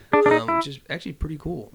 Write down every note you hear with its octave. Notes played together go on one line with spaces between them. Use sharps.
D4 G#4
D4
D#4
E4